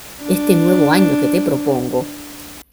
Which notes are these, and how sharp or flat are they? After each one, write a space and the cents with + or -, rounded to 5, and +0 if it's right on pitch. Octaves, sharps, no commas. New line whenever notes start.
D4 +0